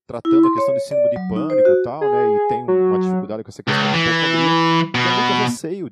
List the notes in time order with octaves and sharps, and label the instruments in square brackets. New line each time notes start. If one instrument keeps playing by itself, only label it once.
[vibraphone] E4
C6
C#5
D5
F#3
D#4
C5
F#4
[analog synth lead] G#4
F#3
[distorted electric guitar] C#2
E3
B2